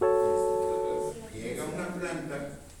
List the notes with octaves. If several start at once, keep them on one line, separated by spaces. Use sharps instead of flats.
F#4 A4 C#5 A5